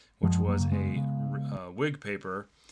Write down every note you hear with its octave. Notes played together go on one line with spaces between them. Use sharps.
F#2 F3 G#3
F#3 A#3
C#3
G#3 B3
C#3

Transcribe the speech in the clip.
which was a uh, Whig paper.